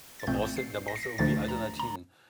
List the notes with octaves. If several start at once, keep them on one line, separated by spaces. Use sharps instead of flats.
A6
A#1 A#2 A3 C4 G6
C7
A#6
C7
A#6
D2 D3 F3 A3 D4 A6
A#5
A#5